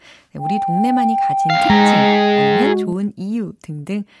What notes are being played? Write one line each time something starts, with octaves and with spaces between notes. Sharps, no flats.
G5
C2 F5
G#3 G#4 A#5
F#4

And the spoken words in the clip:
네, 우리 동네만이 가진 특징, 아니면 좋은 이유 등등